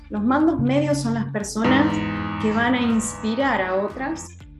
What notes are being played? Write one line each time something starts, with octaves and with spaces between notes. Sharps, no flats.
C#3
E2 G#2